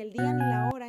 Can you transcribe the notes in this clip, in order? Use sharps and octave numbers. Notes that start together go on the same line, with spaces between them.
B2 F#5
G#5